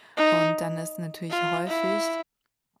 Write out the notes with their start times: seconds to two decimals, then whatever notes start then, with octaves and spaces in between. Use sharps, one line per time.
0.17 D#4
1.30 F4
1.68 E4